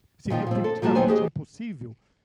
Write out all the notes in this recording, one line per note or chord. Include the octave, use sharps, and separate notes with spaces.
A#2 D#3 F3 F4
F3 C4
A4
F3 G3 A#3 F#4 A5
D#2 D#3 B3 C4 C5 G#5
G4 G#4 D#5